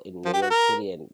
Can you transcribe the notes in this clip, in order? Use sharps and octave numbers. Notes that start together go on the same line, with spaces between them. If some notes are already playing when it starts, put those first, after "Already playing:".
F3
G4
F#4
A#4